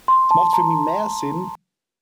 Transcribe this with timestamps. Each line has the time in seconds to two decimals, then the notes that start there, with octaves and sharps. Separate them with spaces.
0.08 C6
0.31 A5
0.53 A#5